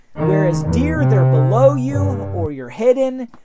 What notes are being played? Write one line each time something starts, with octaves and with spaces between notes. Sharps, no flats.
D#3
E2
C3
G2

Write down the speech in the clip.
Whereas deer, they're below you, or you're hidden,